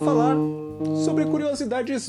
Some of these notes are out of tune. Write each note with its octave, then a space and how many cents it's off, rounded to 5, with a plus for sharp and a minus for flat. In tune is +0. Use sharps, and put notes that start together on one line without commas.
D#3 -35
D#3 +5